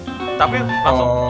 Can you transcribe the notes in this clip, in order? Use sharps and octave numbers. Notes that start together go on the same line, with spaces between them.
C4
F#4
A#2 F#5
A5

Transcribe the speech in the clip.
Tapi langsung Oh.